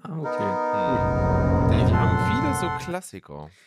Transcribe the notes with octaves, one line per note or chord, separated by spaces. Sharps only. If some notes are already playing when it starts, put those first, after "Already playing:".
B3 D#4 A#4
F1 A#1 F#2
A4 F#5 C6